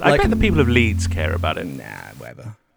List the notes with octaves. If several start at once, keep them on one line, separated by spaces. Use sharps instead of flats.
F2 A3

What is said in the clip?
I like- bet the people of Leeds care about it. Nah, whatever.